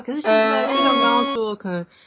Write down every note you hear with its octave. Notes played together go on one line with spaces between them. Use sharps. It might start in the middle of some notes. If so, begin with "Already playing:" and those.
A3 E5
C#4 C#6